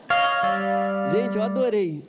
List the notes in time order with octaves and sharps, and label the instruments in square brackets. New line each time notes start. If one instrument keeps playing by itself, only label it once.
[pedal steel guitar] C#5 D#5 [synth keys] F5 F6
[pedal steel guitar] G3 D5 E6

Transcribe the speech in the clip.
Gente, eu adorei,